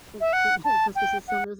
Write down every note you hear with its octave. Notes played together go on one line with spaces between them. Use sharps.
E5
F#5
A5
G5
F#5